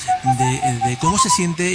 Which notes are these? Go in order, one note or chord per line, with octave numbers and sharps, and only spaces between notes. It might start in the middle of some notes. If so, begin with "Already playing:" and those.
F#5
G5
G5
A5
F#5
G5
B5
C6
B5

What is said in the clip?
de, de cómo se siente